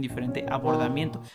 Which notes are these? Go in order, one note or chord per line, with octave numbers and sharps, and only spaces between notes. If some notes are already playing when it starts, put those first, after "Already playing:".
A#1
C#4
A#2
D#3 A#3
A#2
A#2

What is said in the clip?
diferente abordamiento.